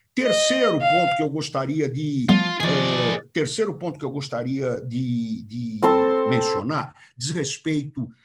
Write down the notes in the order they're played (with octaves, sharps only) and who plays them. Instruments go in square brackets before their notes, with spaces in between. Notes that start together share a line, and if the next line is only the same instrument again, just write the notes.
[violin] D#5
F5
[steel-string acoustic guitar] F3 [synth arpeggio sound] G3 A3 B3 [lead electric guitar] F4
[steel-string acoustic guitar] D#3 F3 [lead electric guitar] G#4 D5
[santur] C4 A4 C5 A5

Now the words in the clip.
Terceiro ponto que eu gostaria de uh, terceiro ponto que eu gostaria de, de, mencionar diz respeito